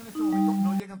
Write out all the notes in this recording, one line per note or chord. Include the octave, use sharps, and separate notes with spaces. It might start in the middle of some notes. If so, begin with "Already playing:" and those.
D#4
G3
G3